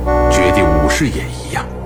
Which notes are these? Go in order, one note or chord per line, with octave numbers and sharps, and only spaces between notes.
D4 F#4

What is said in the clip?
绝地武士也一样。